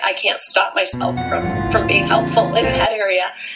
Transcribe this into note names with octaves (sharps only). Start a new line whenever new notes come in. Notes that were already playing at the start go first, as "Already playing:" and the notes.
B2
F2 F#5
A1 G2 F4
G#1 C#2 A2
E2 C#3
C2 A#2 C4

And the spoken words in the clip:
I, can't stop myself from from being helpful in that area.